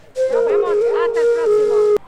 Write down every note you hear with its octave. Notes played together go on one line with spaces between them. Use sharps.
C5
A#4
G#4
G#4
A#4
A#4
G#4